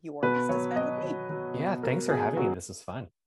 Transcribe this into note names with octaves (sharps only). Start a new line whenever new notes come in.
B2 B4
F#3 C#5
F#3 D#5
F#3
F#3
B2
F#3 A#4
B2 G#4
F#3 F#4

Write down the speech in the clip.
yours to spend with me. Yeah, thanks for having me. This was fun.